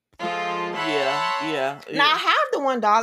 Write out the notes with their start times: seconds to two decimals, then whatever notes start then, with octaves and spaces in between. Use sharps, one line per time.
0.20 F3 G#3 F4 A4
0.74 C#5 E5 F#5 A5 B5 C6